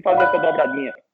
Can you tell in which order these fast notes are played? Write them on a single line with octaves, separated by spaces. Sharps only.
F5 F#5 D5 B5 F#6